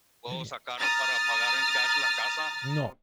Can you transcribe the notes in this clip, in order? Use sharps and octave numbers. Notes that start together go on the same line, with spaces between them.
A#5 D#6 F6 A6